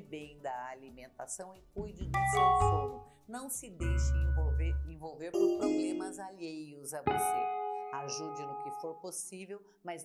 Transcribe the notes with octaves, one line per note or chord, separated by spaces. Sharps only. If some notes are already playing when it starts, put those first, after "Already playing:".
E3
C2
G5 D6 B6
G#4 F#5 C#6
G2 G#4 G#5
C#2 B2 F#6
F4 G4 D5 D#5
C4 D#4 F4 G#4
G#4 F#5